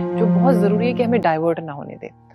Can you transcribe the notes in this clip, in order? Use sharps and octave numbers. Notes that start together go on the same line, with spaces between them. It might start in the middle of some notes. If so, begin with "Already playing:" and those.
Already playing: F3
A2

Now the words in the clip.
जो बहुत ज़रूरी है कि हमें डाइवर्ट ना होने दे।